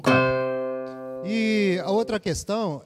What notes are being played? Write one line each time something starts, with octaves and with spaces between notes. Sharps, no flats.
C3 C5